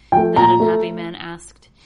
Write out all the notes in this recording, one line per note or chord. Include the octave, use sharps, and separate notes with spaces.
F3 A3 G5
A#2 A#5
A3